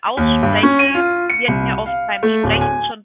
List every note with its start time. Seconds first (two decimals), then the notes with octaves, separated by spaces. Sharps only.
0.17 D#2
0.43 G2
0.63 C#4
0.79 D#7
0.95 F4
1.30 C#7
1.48 C2
1.86 F5
2.23 A3
2.43 D1
2.61 G#5